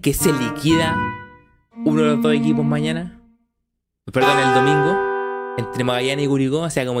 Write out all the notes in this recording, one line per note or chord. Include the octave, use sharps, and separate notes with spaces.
D3 D#3 A#3
D2 G2 A#2 B4
A#3
B3 G4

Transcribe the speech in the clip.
que se liquida uno de los dos equipos mañana? Perdón, el domingo. Entre Magallanes y Curicó. O sea, como